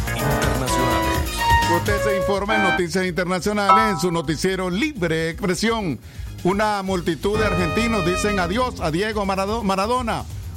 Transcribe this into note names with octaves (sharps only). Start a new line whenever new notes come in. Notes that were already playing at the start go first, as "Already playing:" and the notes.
A3 B3 D4 G#4 C5 D#5
E4 F#4 C5 C#5 B5
A#5
C#5
A2 A3 D#4 A4 G5
G5 B5 C#6 E6
G1 F2 D#5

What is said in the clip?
Internacionales. Usted se informa en Noticias Internacionales en su noticiero Libre Expresión. Una multitud de argentinos dicen adiós a Diego Maradona